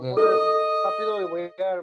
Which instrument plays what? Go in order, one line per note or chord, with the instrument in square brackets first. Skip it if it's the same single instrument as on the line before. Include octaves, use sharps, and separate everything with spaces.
[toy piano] A4 [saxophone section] D#5